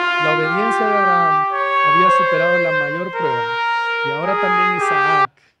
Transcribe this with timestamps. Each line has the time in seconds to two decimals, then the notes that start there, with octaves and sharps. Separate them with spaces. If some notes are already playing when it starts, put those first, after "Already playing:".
Already playing: F4
0.43 G4
1.52 C#5
2.06 C5
3.16 A#4
4.25 G#4
4.80 G4